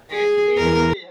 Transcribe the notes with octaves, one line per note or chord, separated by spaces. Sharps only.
G#4
E2 A#4